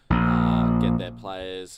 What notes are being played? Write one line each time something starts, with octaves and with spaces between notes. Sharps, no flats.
A#1